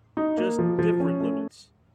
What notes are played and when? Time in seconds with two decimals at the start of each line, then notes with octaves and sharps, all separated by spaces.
0.17 D#4
0.37 A#3
0.59 F3
0.79 F3
1.00 C#4
1.20 A3